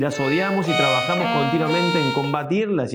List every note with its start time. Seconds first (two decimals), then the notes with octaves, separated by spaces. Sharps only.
0.12 A4
0.67 D#5 F#5
1.20 A#3
1.67 A#4